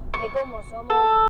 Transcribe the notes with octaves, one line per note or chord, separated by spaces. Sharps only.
C#6
A4